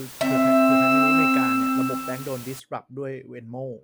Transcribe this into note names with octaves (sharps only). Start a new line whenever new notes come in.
C4 E5 E6